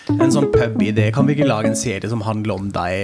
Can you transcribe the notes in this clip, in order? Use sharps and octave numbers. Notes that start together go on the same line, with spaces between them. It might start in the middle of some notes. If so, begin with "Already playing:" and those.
A2 D4
E4
G#3 B3
G#4
A2 A4
G#3 B3
A2
G#3 B3
D3 C#5
A3 C#4 C#5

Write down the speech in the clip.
En sånn pub-idé. Kan vi ikke lage en serie som handler om deg?